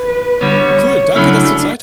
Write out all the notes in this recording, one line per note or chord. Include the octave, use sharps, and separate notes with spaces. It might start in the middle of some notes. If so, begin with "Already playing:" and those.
Already playing: B4
D3 G3 B3 C#5
C#3 F#3 A3 C#4 D4 E4